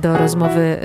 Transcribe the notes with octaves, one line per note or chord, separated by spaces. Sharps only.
B2 F#3 F#4 G#4
E4 F#4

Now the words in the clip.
do rozmowy